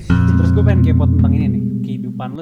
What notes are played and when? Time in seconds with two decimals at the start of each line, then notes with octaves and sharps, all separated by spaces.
0.10 F2 A#2
0.32 F3 G#3 C4
0.54 B2
0.75 G#3 B3
0.97 B2
1.19 G#3 B3
1.40 G3